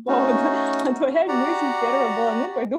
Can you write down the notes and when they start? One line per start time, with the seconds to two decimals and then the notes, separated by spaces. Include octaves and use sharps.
0.08 A3 C#4 D#4 F#4
1.28 F#4 G4 D5 F#5 A#5